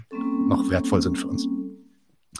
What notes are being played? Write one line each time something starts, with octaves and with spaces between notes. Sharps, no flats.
G3 A#3 C4 C#4 A4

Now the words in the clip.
noch wertvoll sind für uns